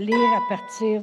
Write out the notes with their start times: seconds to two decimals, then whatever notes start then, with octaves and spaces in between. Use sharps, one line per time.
0.12 B4 B5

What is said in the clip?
lire à partir